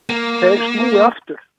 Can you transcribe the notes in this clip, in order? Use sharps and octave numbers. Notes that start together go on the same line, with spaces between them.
A#3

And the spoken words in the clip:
þeir snúi aftur.